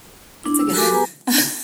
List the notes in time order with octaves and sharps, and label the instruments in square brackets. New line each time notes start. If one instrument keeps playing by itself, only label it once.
[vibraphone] D4 E4
E6
F#4 G4 A4 A#4 G#5 D6
B3 G4 G#4 B4 G#5 A#5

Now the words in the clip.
It's a good one.